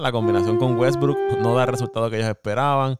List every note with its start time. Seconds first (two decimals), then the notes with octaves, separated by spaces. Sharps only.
0.21 F4
0.65 F4
1.10 G4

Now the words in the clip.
La combinación con Westbrook no da el resultado que ellos esperaban.